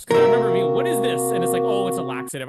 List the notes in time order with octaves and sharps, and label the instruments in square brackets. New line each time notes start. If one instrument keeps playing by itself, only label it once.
[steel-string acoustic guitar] C3 [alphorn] A#3 [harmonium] F#4 [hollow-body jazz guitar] A#4 E5